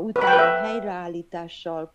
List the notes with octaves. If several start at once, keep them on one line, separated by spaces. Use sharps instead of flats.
B4
B5
G5
B4
E5